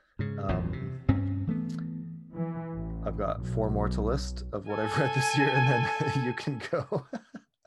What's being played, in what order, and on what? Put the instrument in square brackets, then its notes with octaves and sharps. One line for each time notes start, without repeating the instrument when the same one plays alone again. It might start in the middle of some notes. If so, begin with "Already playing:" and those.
[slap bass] G#2 C#3
G#1 E2 A#2 F3
C3
G2 C4 C#4
E3 A3 B3
[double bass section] E3
A1
B1
[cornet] A4 [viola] G#5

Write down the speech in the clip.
Um, I've got four more to list of what I've read this year, and then you can go.